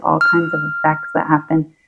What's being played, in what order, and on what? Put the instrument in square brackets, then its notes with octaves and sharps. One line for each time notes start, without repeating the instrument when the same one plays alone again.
[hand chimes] F6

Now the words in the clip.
all kinds of effects that happen